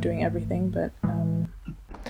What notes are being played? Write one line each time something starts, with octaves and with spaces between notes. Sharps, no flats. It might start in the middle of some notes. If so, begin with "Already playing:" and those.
Already playing: G#2 E3 A3
A2 E3 G#3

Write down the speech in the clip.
doing everything but um...